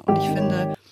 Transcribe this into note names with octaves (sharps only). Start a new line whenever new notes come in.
G#1 G4
D#3
C#5
G#1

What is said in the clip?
Und ich finde,